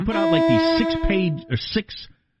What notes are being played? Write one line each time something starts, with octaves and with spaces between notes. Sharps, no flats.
E4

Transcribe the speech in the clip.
they put out like these six page or six